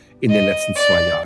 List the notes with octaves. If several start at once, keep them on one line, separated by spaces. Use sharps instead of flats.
D#5
D5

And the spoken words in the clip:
in den letzten zwei Jahren.